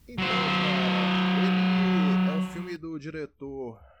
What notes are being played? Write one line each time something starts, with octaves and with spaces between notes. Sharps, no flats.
F#3 C5